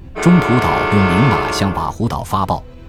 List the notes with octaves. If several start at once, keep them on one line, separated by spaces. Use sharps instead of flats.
D#3 F#3 G#3 A3 D4 F4